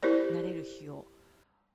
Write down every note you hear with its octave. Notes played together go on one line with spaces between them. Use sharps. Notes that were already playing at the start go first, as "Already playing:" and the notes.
E4 G4 A#4 C5 D5